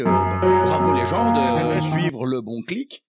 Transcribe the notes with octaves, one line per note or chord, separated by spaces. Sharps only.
F#2
F#3
F#2
A#3
D#3
D#3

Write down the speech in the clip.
euh, bah, bravo les gens de suivre le bon clic.